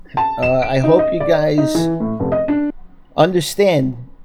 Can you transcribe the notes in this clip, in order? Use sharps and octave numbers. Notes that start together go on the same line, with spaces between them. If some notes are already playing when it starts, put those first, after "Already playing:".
A5
E7
D7
D#4
D#5
D5
D#4
E3
A2
F1
D#5
D4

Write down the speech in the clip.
Uh, I hope you guys understand